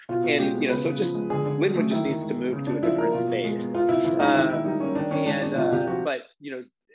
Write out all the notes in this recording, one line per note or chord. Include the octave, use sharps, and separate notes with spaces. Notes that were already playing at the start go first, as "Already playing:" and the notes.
B2 F4
B2
G#3 G4
B3
C#3 B4
C#3
F3
G#3
D3 G#4
D3
F#3
A3
D#3 E4
D#3
G#3
B3
C#3
C#3 D4
F3 E4
A#3 A#4
B2 F4
B2
G#3
B3
B3 F4
C3 E4
E3 E4
G#3 D#4
D#3 E4
D#3 E4
G3 D#4
A#3 C#4
D#3 D4
D#3 C#4
G#3 D4
B3 D4
C3 F4
C3 G4
F3 F#4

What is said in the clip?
And, you know, so just Lynnwood just needs to move to a different space. Sure. Um, and, uh, but, you know,